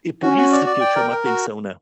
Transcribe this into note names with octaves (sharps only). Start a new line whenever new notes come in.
C#4 F#4
F#4
D5
D5
G5
A#4
A#4
F#4